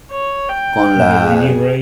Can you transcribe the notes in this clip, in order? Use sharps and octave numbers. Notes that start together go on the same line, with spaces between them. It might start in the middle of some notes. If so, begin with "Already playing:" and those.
C#5
G5
G#4